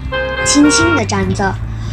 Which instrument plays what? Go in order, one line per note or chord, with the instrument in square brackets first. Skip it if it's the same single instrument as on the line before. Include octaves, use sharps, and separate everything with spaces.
[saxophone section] A#2 G#4 C5
F#3 G#4 C5
C3 F#4 A#4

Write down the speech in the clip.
轻轻地站着，